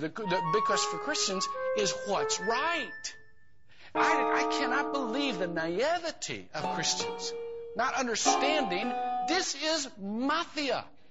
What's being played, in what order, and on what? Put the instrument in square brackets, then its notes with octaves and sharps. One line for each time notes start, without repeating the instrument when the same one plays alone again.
[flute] A#5
C#6
G#4
C#6
C5
A4
A6
[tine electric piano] D#4 A4 F5 G#5 D6 D#6
[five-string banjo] F#3 A5
A#4
C#4 F4 G#4 G5 A5
B3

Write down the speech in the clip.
The, the big question for Christians is what's right. I, I cannot believe the naivety of Christians. Not understanding this is mafia.